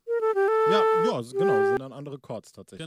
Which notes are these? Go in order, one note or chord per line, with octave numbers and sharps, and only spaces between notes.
A#4
A4
G4
A4
G4